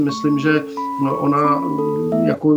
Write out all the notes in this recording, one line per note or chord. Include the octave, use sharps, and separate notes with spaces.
A3 C#6
C#4 A4
C#4 B5
A4 C#6
C#4 B5
A4
A3 E5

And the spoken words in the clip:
myslím, že no, ona jako